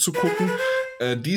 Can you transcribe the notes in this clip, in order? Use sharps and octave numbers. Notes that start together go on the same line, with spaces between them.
B4
G#4
A4
B4
C5